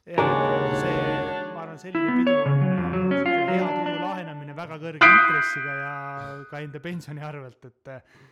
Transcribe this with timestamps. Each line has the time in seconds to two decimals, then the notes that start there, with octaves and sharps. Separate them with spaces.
0.18 D#2 C#3 G#3 D4 F#4 A#4 C#5 D5
1.95 E4
2.08 B3
2.27 C#5
2.46 C#3
2.61 F#3
2.77 F2
2.93 F#3
3.11 C#4
3.26 F4
3.48 F#3
3.61 D4
3.86 D4
5.01 D#6 F#6 G6 B6 C7 D7